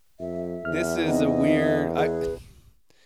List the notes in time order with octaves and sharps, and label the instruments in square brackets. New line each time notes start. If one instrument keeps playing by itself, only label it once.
[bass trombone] F2 [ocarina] E5
[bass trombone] E2 [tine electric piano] F6
[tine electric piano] B3 C4 D#4 [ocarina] D#5
[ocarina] G#4 [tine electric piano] B4